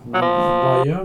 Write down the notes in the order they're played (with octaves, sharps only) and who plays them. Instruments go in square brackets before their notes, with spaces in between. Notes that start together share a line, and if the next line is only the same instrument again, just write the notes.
[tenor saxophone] F#3
F3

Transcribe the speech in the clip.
Men vad gör